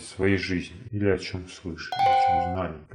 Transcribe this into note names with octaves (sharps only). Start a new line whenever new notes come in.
F#5
G5
C5
F#5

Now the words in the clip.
в своей жизни. Или о чем слышали, о чем знали.